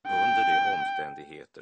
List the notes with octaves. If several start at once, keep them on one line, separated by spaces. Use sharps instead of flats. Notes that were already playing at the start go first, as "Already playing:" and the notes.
G5